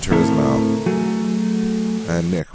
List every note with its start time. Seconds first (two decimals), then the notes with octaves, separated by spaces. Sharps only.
0.11 D2 A2 C4 E4 A4 A#4
0.86 F#3 A3 F#4 G#4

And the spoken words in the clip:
Turismo. And Nick,